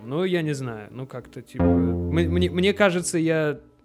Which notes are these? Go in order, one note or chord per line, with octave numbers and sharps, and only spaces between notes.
F2